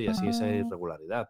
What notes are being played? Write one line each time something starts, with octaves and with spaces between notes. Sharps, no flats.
A3
F#3
A#3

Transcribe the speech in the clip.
y así esa irregularidad.